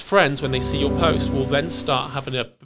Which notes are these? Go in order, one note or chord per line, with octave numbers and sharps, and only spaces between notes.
G1 C#2 G3 B3 C#4